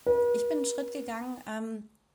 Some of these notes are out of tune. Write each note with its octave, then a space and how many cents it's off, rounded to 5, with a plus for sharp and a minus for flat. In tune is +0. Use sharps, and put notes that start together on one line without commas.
B4 -45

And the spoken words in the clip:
ich bin einen Schritt gegangen, ähm,